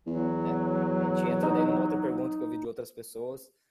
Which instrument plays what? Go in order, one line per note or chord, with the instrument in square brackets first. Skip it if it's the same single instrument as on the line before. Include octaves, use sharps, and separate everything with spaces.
[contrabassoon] E2 [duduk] F#3
[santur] D#4